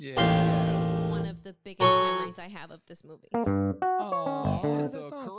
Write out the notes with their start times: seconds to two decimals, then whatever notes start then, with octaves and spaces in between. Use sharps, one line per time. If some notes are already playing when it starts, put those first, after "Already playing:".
0.17 A1 D#2 G4 F5 C6
1.80 F#3 A4 C#5 G#5 C#6
3.34 A#3
3.46 G2
3.82 F#4
4.12 C#5
4.26 C#4
4.45 G1
4.63 D3